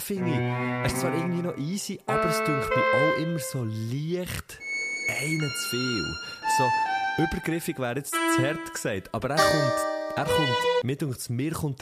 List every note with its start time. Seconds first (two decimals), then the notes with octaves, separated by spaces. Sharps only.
0.18 B2
0.91 C3
2.09 A3
2.71 C5
4.64 C#7
5.44 F6
6.44 A5
6.88 G5
8.12 E4
9.37 D#4 G4 D5
10.27 B4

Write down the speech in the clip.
finde ich, es ist zwar irgendwie noch easy, aber es dünkt mich auch immer so leicht einen zu viel. So, übergriffig wäre jetzt zu hart gesagt, aber er kommt, er kommt, mir denkt mir kommt